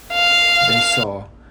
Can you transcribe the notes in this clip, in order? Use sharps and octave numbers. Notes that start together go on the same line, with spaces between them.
F5